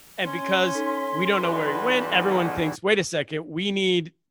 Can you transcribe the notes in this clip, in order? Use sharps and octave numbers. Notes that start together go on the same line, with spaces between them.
C#4 C6
D#4 A4 B6
B1 E2 G2 B4